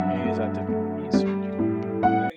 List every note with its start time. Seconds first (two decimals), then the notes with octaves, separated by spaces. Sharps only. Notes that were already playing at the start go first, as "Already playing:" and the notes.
Already playing: G2 F#3 E5 F#5
0.24 A3
0.69 A3
1.13 G3
1.59 A2
2.03 A2 F#5